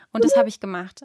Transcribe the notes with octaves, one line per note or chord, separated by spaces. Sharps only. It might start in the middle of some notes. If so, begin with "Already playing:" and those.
A#4
D#4
C#5